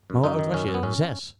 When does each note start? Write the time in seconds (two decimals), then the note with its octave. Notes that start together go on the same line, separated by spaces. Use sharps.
0.10 F#2
0.24 F#2 D#4
0.39 D#3
0.54 F#2 C#4
0.68 F#2
0.74 B3
0.83 F#2 C#4